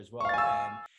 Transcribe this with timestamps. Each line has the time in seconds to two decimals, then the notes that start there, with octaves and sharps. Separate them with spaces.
0.21 C#6
0.25 F5
0.29 A6
0.34 G#5
0.38 E6